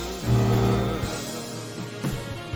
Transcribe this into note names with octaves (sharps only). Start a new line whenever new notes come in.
C2 A#2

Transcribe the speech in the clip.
love.